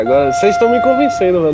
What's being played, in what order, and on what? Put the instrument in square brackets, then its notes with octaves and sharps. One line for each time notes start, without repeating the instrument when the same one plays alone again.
[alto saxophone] F5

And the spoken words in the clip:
Agora, vocês estão me convencendo, velho.